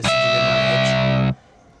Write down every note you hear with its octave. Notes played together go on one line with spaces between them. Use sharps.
C2 E5